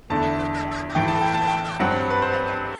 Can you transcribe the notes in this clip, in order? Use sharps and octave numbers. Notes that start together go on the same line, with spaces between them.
E2 D3 A3 E4 A5
A2 E3 A3 G5
A5
G5
A5
G5
G2 F#3 C4 F#5
B4
C5